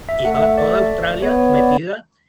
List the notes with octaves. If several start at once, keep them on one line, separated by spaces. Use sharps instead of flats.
E5
A3 F#5
E5
D5
B3 C#5
C#5
D5